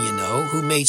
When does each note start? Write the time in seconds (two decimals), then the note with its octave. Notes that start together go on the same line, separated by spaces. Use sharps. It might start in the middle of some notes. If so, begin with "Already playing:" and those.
Already playing: A4
0.61 A4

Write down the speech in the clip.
you know, who made